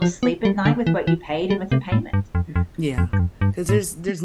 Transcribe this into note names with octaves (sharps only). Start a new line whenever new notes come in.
F3
B3
G3
D3
E3
E3
G3
C3
A2
G2
F2
F2
F2
G2
F2
G2
A2